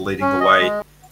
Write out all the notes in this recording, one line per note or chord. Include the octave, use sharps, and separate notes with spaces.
C#4
D#5
G#3